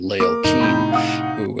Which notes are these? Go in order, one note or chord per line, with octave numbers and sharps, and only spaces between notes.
A#3 A#4 D6
F2 A2 C#3 D#4
A2 C3 B5 G6
F5 F#5 D#6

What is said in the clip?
Lael Keen, who